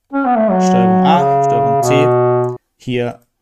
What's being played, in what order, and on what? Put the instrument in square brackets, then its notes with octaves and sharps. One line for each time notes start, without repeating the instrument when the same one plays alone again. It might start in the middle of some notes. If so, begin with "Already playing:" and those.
[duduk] C#4
B3
A3
F#3
C#3
B2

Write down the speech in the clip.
Steuerung A, Steuerung C, hier